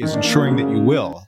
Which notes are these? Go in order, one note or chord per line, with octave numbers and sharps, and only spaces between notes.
D#3
D4
A#3
F#3
C#3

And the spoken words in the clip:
is ensuring that you will.